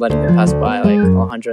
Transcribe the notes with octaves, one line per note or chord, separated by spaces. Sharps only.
D2 C5
F3
D2
B3
G#3
F#2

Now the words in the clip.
letting them pass by, like Alejandro